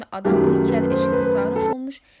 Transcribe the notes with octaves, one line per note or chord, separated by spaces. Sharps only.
F#2 D#3 F#3 A3 G4
B4
C5
B4
A4